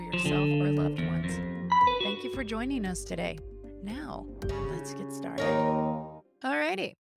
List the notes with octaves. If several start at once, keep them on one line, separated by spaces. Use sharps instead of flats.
F3
D3
E2
F2
B5
B4
F#4
C#3
D#2 D#4 A#4 C#5